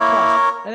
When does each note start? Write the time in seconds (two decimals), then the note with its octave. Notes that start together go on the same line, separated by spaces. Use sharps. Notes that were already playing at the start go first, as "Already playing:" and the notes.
Already playing: A#3 E4 A#4 C#5